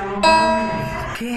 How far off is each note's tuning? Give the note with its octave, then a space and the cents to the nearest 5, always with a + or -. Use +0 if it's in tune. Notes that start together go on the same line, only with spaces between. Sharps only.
E4 -35